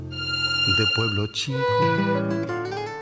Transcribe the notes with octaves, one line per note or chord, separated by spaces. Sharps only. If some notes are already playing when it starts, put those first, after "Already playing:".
F6
B4